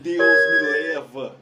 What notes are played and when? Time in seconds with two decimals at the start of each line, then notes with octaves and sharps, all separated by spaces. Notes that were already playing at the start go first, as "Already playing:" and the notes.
0.19 G4 A#4 C#5 G#6
0.64 A6